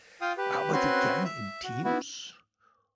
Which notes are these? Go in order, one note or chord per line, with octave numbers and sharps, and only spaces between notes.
F4 F5 G5 D#6
G4 B4
C4 C#4 F#4 B4 C6
E5
F#4
B3 E4 F#4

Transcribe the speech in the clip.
Er arbeitet gerne in Teams